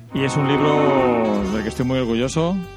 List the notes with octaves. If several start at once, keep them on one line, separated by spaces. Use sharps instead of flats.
B3 C4 D#4 F#4 A4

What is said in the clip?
Y es un libro del que estoy muy orgulloso,